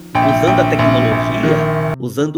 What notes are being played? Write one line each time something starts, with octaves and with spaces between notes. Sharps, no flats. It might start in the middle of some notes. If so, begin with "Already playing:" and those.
A#1 G5
E5
G5
A#1 G5
A#1 E5
A#1
D#3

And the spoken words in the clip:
usando a tecnologia, usando